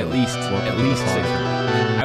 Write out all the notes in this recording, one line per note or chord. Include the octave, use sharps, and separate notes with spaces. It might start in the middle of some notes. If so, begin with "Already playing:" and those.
Already playing: B2
E5 G5
B2 D5 F#5
C#5 E5
B2 B4 D5
A4 C#5
B2 G4 B4
E4 G4
A2 F#4 A4